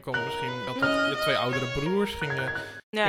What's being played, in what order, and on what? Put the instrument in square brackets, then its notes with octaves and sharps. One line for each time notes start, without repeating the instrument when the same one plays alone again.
[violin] A#4 [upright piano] F#6
[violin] B4
[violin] D#5 [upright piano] F6
[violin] D#5
[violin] C#5 [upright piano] G#6
[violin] A#4
[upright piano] F#6
G#6
F#6
G#6
F#6